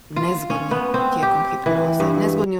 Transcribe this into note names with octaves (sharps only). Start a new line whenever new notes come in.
F4
C#4
B3
C4
G4
E3
G2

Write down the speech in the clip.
nezgodni tijekom hipnoze? Nezgodni